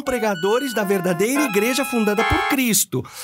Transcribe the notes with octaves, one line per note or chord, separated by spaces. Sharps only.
F#5
F#6
F4
A3 C5 F5 G#5
G#5 E6
G#4 A4 F5 G5 C6 C#6